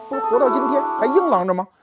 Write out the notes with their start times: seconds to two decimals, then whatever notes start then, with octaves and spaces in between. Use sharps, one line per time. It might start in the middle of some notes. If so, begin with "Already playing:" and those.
Already playing: A3 B3
0.13 A4
0.24 G#4
0.33 F#4
0.44 E4
0.53 D4
0.75 D4
0.98 C#4